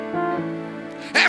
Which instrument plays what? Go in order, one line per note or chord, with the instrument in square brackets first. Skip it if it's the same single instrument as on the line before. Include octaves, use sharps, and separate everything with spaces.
[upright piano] E3 [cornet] F4
[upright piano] E3